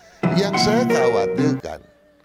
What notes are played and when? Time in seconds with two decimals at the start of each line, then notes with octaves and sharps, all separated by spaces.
0.23 F#2 B2 E3 F#3
0.53 C2 A#2 E5 F#5 C6
0.90 B1 F#3 A#4
1.38 C3